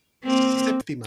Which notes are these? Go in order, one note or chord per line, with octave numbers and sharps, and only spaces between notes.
A#3 C4